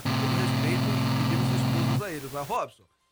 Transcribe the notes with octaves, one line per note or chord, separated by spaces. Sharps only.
A2 C3